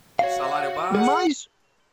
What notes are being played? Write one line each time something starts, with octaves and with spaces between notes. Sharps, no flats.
F#4 C#5 F5
G#4 F#5